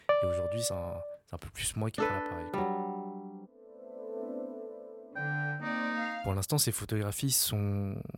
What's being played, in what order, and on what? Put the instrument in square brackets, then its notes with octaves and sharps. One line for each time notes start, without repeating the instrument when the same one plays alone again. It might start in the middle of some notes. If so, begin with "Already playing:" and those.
[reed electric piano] D5
[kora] D4 A4 B4
F#3 G3
[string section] D3 [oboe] G5
[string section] A#3 C4 D5 [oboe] D#4
[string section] F5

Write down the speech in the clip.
et aujourd'hui, c'est un, peu plus moi qui prends l'appareil. Pour l'instant, ces photographies sont